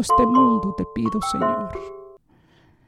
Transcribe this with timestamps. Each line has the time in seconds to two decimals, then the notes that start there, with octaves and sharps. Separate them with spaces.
0.09 A4 F5 C6
0.34 A4 D5 A5 C6 D6
1.06 C#6
1.22 G5 E6
1.41 G#4 C5 E5 C6
1.75 G4